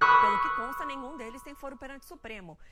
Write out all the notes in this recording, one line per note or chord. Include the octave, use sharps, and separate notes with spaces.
B5 C#6 D#6 E6 F#6 B6